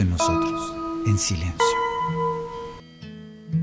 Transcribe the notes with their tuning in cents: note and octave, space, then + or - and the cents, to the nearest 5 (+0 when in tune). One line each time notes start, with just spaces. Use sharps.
E4 +0 D#6 +5
A#4 +0 B5 +20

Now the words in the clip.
en nosotros, en silencio.